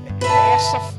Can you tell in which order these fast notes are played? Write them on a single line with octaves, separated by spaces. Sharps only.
B4 E5 A#5 A5